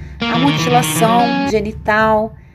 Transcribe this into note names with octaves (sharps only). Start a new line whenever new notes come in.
A#3
E3
D#3
E3
D#3
D#3
E3
F#3
C#4